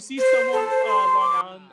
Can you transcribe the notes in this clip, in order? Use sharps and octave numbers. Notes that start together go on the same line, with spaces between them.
C5
A4
C5
C6
D6